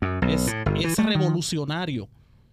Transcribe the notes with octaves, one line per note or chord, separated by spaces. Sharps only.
F#2
B1
A2
G1
E3
A3
D#3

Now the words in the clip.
es, es revolucionario.